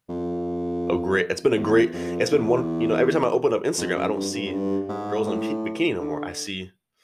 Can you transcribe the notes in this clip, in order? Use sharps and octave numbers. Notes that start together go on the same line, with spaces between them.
F2
E2
F2
E2
F2
F#2
G2
G2
F#2
G2
G#2
A2
D3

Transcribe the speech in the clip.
a great. It's been a great. It's been one. You know, every time I open up Instagram, I don't see girls in bikini no more. I see, you